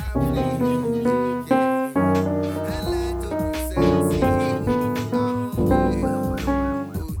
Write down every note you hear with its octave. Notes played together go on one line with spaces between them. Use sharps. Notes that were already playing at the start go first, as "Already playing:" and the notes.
E2 C3 D#3 C#4
C4
B3
A#3
B3
C4
F#2 D#3 C#4
D4
D#4
F4
D#4
F#2 D3 F3 C#4
C4
B3
B3
G2 D3 F3 B3
C4
B3
C4
C#4